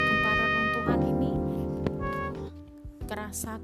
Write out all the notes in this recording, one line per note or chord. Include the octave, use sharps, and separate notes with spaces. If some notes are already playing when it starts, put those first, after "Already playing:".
Already playing: C3 D#3 G3 B3 D#5
D#2 D3 G3 C4 F4
C#5